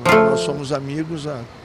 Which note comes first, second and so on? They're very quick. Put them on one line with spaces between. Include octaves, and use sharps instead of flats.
F3 F4 A3